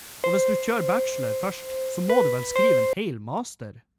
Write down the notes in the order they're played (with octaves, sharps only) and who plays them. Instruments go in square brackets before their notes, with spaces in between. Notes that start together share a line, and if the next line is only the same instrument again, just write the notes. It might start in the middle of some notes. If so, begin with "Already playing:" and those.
[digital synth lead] C5
B4
C5